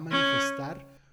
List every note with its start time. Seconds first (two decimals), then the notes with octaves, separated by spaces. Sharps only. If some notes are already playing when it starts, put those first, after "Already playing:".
0.12 C#4